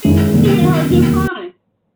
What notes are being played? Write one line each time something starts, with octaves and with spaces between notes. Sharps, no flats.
F#2 D#3 G#3 C#4 E4
C3 D#3 G3 A#3
D#3 F#3 B3
E2 C3 D#3 F#3 A#3